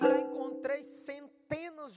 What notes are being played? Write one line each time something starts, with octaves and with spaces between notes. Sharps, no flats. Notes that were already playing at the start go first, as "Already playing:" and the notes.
C#4 D#4 B4 C5